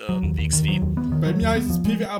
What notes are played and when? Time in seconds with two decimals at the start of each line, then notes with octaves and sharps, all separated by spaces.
0.09 F#3
0.23 D#2
0.38 D#2
0.53 D#3
0.68 F#3
0.82 D#2
0.97 B3
1.12 D#3
1.26 F#3
1.42 D#2
1.56 B3
1.70 F3
1.85 G#3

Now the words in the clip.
ähm, WXW. Bei mir heißt es PWA